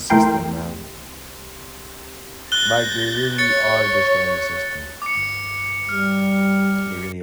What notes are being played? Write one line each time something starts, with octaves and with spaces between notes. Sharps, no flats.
E3 A3 E4 A#4 G5 C6
F#6 G6 A6 A#6 G7
C#5 C#6 A6 C#7
D6 C#7
G3 F6